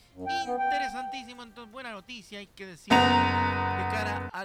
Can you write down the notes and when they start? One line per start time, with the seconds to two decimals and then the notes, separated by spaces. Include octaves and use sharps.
0.14 F#2
0.26 G5
0.46 B3
0.59 G5
2.90 F#1 B3 A#5 F7